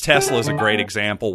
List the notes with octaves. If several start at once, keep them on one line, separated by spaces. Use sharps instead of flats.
G4
G4 G#4 B4 E5
D3 D#5
F#5 G#5 D6 G6
A#3 G#4 C5 F#5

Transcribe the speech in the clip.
Tesla is a great example.